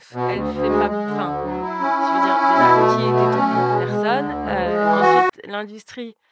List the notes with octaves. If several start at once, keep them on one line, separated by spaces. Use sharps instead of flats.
B2
D2
D2
G#3
G#3
D3
D2
F#3
E4
C#4
E4
C#4
E4
B2
A3
B2
A3
C#4
B2
G#3
G#3
D3
D2
G#3
G#3
E3
F#4